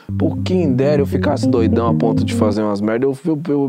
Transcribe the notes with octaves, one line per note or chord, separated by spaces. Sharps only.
G2
C4
G2
F#3
C3
F#3
F#2
F#3
A2
C4
F#2
A#3
D#3
C4
G2
A#3